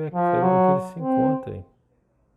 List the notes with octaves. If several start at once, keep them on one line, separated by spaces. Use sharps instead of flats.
F3
F#3
C4